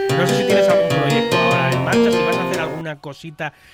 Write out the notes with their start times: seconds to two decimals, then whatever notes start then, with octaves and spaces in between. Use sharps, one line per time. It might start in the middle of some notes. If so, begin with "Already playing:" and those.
Already playing: G4
0.09 C#3
0.29 B3
0.50 G3
0.69 E3
0.90 C#3
1.10 A#3
1.32 F3
1.51 C3
1.72 F2
1.92 A#3
2.13 F3
2.32 C3
2.54 F2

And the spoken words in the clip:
No sé si tienes algún proyecto ahora en marcha, si vas a hacer alguna cosita